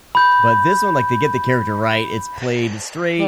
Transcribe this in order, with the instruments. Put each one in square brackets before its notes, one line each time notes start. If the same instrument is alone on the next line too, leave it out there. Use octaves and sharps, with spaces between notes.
[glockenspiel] B5 G6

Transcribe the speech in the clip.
But this one, like they get the character right. It's played straight.